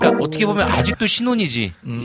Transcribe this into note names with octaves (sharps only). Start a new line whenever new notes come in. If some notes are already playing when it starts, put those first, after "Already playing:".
G3 A#3 B3 E4 A#4
D#3
E2 B3 A#4 D#5